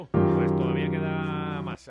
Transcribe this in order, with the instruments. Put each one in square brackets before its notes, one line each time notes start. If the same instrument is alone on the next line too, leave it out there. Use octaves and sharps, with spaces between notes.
[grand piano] F#2 D#3 F4 G4